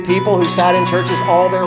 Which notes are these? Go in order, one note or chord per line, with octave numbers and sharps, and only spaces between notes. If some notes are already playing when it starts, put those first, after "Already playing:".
Already playing: F#3
B2 B4
B2
F#3 C#5
F#3
B4
B2
C#5
B2
F#3 B4
F#3
B2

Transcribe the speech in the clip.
people who sat in churches all their